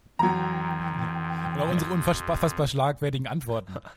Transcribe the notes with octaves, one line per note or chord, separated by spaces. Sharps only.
F2 E3 F#3 G5 A#5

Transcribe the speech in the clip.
Ja. Und auch unsere unfassbar schlagfertigen Antworten.